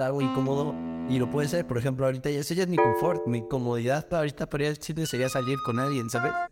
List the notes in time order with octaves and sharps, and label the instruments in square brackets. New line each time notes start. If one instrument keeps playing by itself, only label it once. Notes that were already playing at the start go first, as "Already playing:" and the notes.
[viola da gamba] C4
E2
[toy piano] F4 A4 D5 G5
[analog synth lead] F#6
D#6
[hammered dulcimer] F4 [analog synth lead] F5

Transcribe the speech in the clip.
algo incómodo y lo puede ser. Por ejemplo, ahorita ya, ese ya es mi confort, mi comodidad para ahorita para ir al cine sería salir con alguien, ¿sabes?